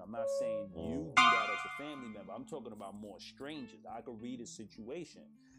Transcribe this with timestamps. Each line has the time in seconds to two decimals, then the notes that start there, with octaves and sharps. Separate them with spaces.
0.18 C#5
0.74 E2
1.17 F5 F#5 C6 D6 D#6